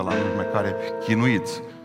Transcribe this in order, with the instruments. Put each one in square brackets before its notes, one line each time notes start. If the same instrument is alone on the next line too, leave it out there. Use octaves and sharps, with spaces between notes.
[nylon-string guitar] A3 [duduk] A#4 [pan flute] C5